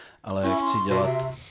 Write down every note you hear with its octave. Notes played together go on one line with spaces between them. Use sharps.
C#4 E4
C6
B2 C6
C3 E5